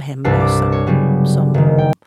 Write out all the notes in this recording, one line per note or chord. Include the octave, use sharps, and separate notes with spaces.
C2 G2 C3 D4 B4 C7
D6
C#5
C#3 F#3 G3 B3
F#1 D#3
G5